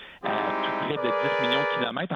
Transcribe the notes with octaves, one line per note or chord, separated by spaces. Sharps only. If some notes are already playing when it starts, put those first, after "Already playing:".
G3 G#3 C4 D#4 E4 G4
G#4 A#4 B4 D5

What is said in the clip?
à tout près de 10 millions de kilomètres.